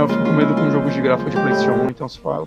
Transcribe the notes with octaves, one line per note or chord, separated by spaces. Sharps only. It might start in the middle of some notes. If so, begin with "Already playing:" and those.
Already playing: C#3 F3 A#3
G#3 F4
C#4 F4
G#3 E4
G#3 F4
F3
F3
F3
F3
G#3 G4
A2
G#3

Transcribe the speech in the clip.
Eu fico com medo com jogos de gráfico de PlayStation 1, então se for, eu